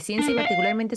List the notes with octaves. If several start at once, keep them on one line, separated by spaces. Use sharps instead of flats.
D4
A#4
D4
F5